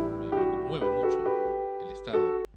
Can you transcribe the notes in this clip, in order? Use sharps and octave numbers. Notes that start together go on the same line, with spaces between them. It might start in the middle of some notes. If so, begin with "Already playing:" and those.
Already playing: A2 E3 G3 E4
G4
F#4
G4 B4
F#4 A4
G4 B4
F#4 A4